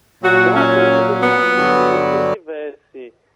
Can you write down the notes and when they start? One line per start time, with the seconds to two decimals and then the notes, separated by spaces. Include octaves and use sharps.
0.22 A#2 F#3 F#4
0.55 C#4
1.22 B3
1.55 G2 D3 F#3